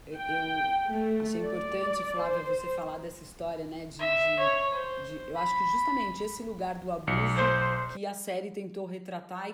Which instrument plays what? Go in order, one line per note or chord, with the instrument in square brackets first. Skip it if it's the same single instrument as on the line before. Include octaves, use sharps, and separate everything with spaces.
[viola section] G5
A3
D5
C5
[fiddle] E5
C#5
C5
B5
[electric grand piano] B1 C#7
[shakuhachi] C5